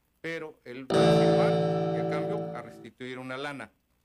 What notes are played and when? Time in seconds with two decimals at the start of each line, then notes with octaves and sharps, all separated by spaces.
0.90 A1 D3